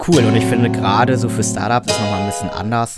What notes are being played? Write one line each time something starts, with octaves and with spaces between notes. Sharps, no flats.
A2 C3 E3 F#3
G#4 B4 D#5 F5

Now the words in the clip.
Cool, und ich finde gerade so für Startups ist nochmal ein bisschen anders.